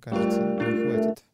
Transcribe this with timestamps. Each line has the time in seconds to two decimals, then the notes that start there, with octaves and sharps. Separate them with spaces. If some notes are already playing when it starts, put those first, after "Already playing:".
0.11 G3 A3 D4 F4 A#4
0.58 A3 D4 F4 A#4
0.94 A3